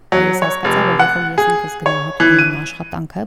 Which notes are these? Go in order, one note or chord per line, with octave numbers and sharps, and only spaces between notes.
F#3
C#5
F1
F#5
G#4
C#5
E3
D#7